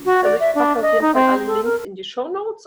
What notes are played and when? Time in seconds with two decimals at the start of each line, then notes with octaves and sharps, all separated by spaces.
0.05 F#4
0.24 D5
0.40 E5
0.55 D4
0.82 D#5
1.02 D#4
1.15 C4
1.46 A4
1.64 A#4